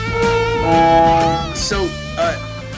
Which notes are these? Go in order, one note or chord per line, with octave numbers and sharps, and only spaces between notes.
A#4
E3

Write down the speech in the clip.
So, uh,